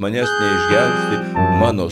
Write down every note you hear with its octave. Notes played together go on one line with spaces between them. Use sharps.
G#4 F#6 G6
F3 G3 C4
F#2 A5